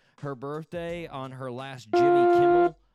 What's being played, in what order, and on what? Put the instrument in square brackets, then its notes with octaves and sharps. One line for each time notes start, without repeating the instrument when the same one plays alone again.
[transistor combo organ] F4